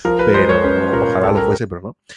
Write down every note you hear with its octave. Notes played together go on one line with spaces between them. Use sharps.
F3 A#4
B4
G#3 C5
C#5
C#4 B4
A#2 A#4
G3 A4
A#4